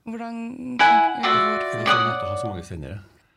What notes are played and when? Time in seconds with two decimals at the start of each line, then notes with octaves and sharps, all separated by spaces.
0.79 E4 F#5 G#5
1.23 F4 F#4 D5 E5
1.86 C#5 D5 F#5 D#6